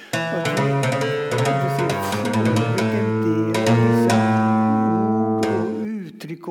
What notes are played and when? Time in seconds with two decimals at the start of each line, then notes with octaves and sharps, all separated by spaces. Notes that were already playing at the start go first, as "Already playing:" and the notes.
0.13 E3
0.45 D3
0.57 C#3
0.83 C3
0.92 C#3
1.01 D3
1.31 B2
1.38 C3
1.45 C#3
1.79 F#2
1.90 G2
2.12 G#2
2.25 G#2
2.33 A2
2.45 B2
2.56 A#2
2.78 A2
3.54 A2
3.66 A#2
4.10 A2
5.43 G#2